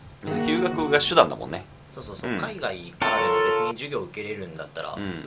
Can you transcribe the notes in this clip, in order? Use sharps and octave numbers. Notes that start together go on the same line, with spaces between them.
D#3 A#3 F#4 G#4
F4 A4 A#4 C#5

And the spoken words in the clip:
休学が手段だもんねそうそうそう、うん。海外からでも別に授業受けれるんだったら、うん。